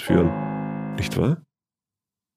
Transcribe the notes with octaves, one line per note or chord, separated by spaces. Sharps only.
G#1 C4 B4 C#5 G#5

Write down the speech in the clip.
führen. Nicht wahr?